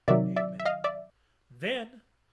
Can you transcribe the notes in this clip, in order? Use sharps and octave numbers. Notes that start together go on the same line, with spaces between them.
C3 D#3 F#3 D5 E5
D5 E5
E5
D#5 F5
D5 E5